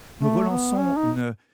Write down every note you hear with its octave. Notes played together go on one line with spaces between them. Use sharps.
A3
B3
C#4
D#4